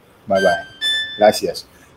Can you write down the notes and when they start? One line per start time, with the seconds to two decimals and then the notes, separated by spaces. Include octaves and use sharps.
0.36 G6
0.82 A6